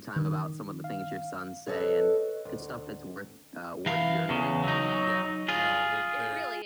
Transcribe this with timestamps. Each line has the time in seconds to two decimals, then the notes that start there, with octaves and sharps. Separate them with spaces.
0.16 D#3
0.84 F5
1.67 A4 B4 C#5 D#5
2.45 D2
3.86 E3 F5
4.29 E2 C#3
4.64 F#3 D#4
5.48 F4 G#4